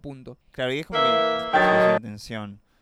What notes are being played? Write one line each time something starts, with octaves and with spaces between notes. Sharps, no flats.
E3 A#3 E5
D3 D#3 F#3 D#5 G5 A6